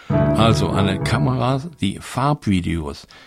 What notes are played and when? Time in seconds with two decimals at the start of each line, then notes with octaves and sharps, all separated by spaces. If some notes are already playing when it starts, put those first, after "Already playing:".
0.10 D2 D3 A3 E4
0.40 D2
0.71 C#3 E3 A3
1.01 D2